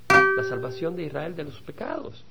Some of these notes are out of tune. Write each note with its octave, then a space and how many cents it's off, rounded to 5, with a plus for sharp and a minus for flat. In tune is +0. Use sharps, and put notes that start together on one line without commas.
G4 -25